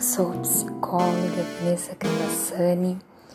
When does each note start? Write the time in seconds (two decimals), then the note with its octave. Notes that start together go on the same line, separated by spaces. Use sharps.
0.01 B3
0.18 A#3 F4 F#4
0.32 C3 G3 E4
0.99 A3 D4 F#4
2.04 E3 G#3 A#3 C#4 E4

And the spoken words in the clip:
Sou psicóloga Vanessa Cavassani,